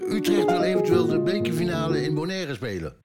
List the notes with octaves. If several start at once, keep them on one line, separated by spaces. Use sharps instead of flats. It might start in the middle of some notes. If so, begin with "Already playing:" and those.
Already playing: F#4
D4
D4 F4
D4 G#4
F5
F#3 D#5
F#3 G#4
A#2 F#4
G#3 F#4
F4
G#3
A#2
D2
D2
D3 F#4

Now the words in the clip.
Utrecht wil eventueel de bekerfinale in Bonaire spelen.